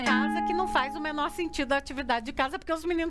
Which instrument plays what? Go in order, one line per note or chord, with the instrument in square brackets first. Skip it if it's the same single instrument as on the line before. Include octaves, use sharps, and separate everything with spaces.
[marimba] A3 D#4 [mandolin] G#4